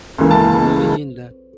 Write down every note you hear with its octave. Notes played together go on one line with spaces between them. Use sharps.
C#2 C#3 E3 A#3
A5